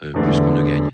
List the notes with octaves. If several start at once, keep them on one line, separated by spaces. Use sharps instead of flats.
E1 E2 D3 A3